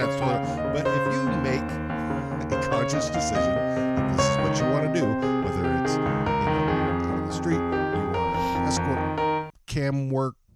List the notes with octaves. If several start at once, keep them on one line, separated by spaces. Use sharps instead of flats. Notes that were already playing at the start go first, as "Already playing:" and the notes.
C#3 C#5
C#3 G5
F5
D#2
D#5
C#3
C#3 C5
C#3
D#2
D#2
D#2
D#2
C#3
D#2
C#3 C5
C#3 C#5
D#2 D#5
D#5
D#2 F5
C3 D#5
C3
C3
C#2
C#2 C#5
D#3
C3 D#5
C3
C3 C5
C3 G#4
C3 G#4
C3 G4
D#3 G#4
C#2
C#2 A#4
D#3
F2 G#4
F2
D#3
F2
F2 G#4
D#3 G4
F2 G#4
F2 A#4
F2 A#4
F2
F2
D#3
D#3 A#4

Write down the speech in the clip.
that's totally. wrong. But if you make a conscious decision that this is what you want to do, whether it's you know you're out on the street, you are an escort, cam work,